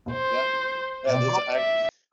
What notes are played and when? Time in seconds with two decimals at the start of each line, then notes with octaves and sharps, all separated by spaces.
0.13 C5
1.08 D5
1.55 E5